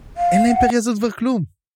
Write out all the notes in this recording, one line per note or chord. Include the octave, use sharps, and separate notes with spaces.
F5
F#5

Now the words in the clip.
אין לאימפריה הזאת כבר כלום.